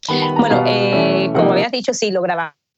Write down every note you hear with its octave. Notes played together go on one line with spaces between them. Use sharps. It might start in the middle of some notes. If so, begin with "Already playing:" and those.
D#3 G3 B3 B5
B5
A#5
B2 G3 B3 F5
E3 A3 C#4 E5
C3 F3 A#3 D#4 F#5